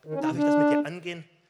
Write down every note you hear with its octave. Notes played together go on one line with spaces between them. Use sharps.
D#3
C#4
D#4
C3
D4